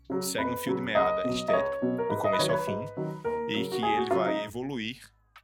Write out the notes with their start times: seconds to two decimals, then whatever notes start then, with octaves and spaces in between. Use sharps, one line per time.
0.10 C#3 F#3
0.38 F2 B4
0.67 C#3 F#3
0.95 C#2 D#5
1.24 B2 F#3
1.48 D#5
1.53 C#2 C#5
1.82 B2 F#3
1.98 A#4
2.10 G#2 B4
2.24 D#5
2.33 B4
2.39 D#3 F#3 C#5
2.49 C#5
2.53 B4
2.68 G#2
2.97 D#3 F#3
3.25 D#2 A#4
3.54 C#3 F#3
3.72 F#4
3.83 D#2 G#4
3.97 F#4
4.11 C#3 F#3 F4
4.26 D#4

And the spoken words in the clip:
segue um fio de meada estético, do começo ao fim, e que ele vai evoluir